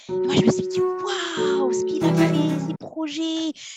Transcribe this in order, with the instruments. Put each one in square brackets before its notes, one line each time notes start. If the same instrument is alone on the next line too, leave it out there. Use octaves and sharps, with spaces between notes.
[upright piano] F#3
[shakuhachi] F#4
[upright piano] F#3 A3
[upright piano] E3 G3 [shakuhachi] E4
[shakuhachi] E4
D4
C#4